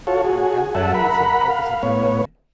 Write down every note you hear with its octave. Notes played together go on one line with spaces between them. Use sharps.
F4 F#4 A4 C#5
F#4 G#4
F#2 A4 E5 F#5
A#4 F#5 B5
F5
A2 B3 C#5